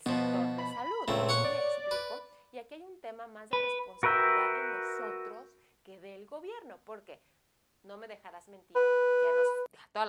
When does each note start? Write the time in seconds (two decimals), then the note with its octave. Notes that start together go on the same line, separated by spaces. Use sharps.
0.06 B2 F3 B3
0.58 B5
1.08 C#2 A#2 A3 C4
1.29 C#5 F#5 C#6
1.44 D5
1.91 B4
3.53 B4
4.03 F#4 A#4 B4 E5 G5
8.76 B4